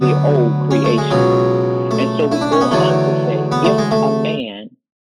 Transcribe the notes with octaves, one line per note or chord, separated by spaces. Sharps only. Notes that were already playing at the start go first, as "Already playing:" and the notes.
Already playing: D2 D3 F#3 B3
C#4
A3
G#3
C#2 B2 F#3
A3
E4
D4
C#4
B3
E2 D3 F#3 A3
B3
A3
G#3
A3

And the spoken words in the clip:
the old creation. And so we go on to say, if a man